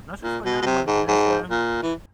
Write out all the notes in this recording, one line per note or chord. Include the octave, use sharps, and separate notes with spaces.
A#2
B2
B2
C3
G#2
G#2
A#2
E3